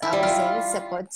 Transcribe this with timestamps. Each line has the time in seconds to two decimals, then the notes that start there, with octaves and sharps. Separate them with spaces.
0.02 E4
0.13 G3
0.23 F4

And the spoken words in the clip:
a ausência pode